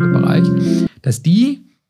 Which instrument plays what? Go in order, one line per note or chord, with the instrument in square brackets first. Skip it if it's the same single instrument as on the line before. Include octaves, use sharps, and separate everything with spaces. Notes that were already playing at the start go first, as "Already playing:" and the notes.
Already playing: [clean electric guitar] F3
[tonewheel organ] C3 G3 C#4
G#3 C4 E4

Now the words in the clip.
der Bereich, dass die